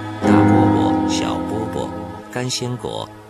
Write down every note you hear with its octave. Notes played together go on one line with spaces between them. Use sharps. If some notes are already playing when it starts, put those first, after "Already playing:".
F2 G#2 B3 G4